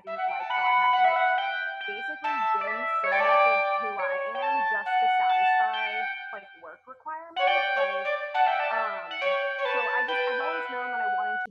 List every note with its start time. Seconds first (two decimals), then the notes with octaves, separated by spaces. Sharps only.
0.07 E5
0.18 F#5
0.29 G5
0.40 A5
0.50 F#5 B5
0.93 F#5
1.04 E5
1.16 F#5
1.38 G5
1.81 G5
2.24 E5 A5
2.61 D5
2.67 E5
3.03 C#5
3.12 D5 G5
3.20 A5
3.29 G5
3.99 C#5
4.35 G5
4.42 A5
4.86 F#5
5.29 A5
5.73 G5
5.87 F#5
6.01 G5
7.36 C#5 F#5
7.47 D5 G5
7.76 C#5
8.05 D5
8.34 F#5 A5
8.47 E5 G5
8.59 D5 A5
8.71 E5
9.11 F#5
9.21 C#5 G5
9.58 C#5
9.65 B4 A5
10.08 B4 G5
10.40 E5
10.53 F#5